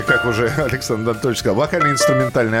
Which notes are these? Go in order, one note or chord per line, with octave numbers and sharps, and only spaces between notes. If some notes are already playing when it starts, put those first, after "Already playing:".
Already playing: D5
F5
E5
D5